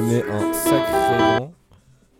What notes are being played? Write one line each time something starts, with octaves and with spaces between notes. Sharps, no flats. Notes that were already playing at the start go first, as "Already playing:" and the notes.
Already playing: E4 G#4
E4
E4
G4
G4
E4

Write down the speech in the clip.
met un sacré vent.